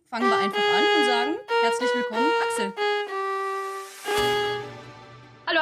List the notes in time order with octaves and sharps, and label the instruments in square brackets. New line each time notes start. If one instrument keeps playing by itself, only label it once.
[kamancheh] G4
G#4
A#4
B4
A#4
G#4
G4
G#4